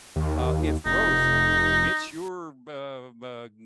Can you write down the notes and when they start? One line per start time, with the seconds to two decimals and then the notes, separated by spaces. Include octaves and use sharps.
0.16 D#2
0.85 F1 D#4